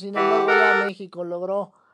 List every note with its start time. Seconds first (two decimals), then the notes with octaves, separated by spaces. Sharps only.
0.16 E3 G4 F#5
0.48 A4 A#4 F#5